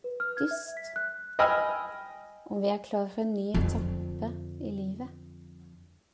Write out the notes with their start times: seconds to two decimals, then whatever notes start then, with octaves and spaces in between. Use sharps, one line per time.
0.04 B4
0.20 F6
0.37 G#6
0.51 E5
0.77 B6
0.96 F#6
1.39 D#5 G5 G#5 B5 E6 F6
3.54 F2 D3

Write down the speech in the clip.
dyst, om vi er klar for en ny etappe i livet,